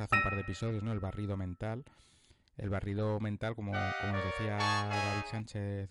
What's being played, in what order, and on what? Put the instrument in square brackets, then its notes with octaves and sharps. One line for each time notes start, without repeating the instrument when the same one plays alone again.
[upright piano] E6 A#6 D#7
[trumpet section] G4 D#5 F5 F#5
A#4 C#5 D5
D#4 G#4 G#5 A5 C#6
D#4 G#4 C#5 E5 G#5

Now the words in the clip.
hace un par de episodios, ¿no? El barrido mental el barrido mental, como, como nos decía David Sánchez